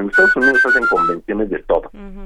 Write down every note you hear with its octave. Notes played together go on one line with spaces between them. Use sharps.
F#6
G6
G6
F#6
F6
E6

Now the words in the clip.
En los Estados Unidos hacen convenciones de todo